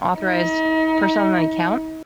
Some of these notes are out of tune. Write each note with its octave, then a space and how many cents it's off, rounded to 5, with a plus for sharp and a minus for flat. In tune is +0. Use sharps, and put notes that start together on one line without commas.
D#4 +40